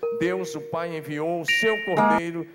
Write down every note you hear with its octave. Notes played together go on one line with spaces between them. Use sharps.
A#4
A#6 D7 F7
G#3 A#3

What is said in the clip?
Deus, o Pai, enviou o seu cordeiro,